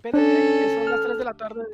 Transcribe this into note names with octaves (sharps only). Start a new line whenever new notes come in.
C#4 D4 A4
F6